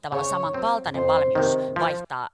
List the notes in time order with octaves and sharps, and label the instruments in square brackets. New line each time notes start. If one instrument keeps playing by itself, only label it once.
[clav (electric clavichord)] C#3 [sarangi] C#5
[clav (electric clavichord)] F#3 C4
[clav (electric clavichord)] F2 [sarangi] C5
[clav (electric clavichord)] C3 D#3
F3